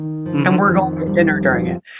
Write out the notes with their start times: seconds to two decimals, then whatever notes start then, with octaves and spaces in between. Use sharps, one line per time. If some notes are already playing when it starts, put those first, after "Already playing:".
Already playing: D#3
0.26 F3
0.66 F2
1.07 G3
1.48 F2 F3